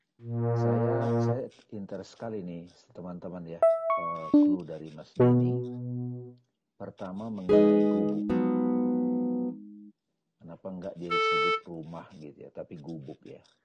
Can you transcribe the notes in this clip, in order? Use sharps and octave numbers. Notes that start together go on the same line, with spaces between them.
A#2
E5
C#6
D4
B2
G#3 D#4 G#4 B4 D#5
F3 F#3 B3
A4